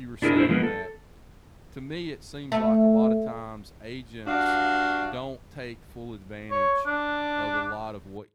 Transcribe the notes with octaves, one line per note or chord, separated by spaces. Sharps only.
D4 E4 G#4 A#4
D4 E4 G4 G#4 C5
F3 G#3 A#3 B3
A4
A3
G2 D4 F#4 F5
C#5
D4